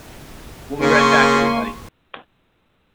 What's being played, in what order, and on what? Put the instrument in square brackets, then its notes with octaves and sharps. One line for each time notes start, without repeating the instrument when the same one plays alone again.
[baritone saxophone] C#3 [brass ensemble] A#3 [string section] G#5 C6 C#6